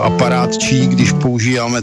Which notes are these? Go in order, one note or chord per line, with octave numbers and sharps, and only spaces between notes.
F3 A4
F3
A3
A3
F#3
D3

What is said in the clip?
aparátčí, když používáme